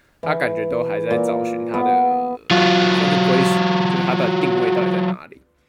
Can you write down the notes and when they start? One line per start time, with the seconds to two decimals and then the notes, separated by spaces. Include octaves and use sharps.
0.23 E3
1.11 A#2
1.74 B3
2.51 F#3 F4